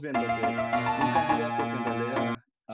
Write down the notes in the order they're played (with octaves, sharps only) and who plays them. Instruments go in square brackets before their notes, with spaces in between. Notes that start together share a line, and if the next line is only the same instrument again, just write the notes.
[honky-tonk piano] A#2 F5
F5
A#2 F5
E5
B2 F5
A5
B2 A5
G#5
A#2 G#5
A#2
A#2
A#2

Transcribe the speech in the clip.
viendo que un candidato que en realidad